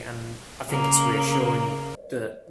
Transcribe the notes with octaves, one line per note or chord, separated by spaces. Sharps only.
C#3 A#3